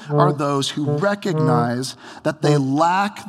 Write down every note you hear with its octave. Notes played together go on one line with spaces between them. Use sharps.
D3
D3
D#3
D3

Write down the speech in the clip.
are those who recognize that they lack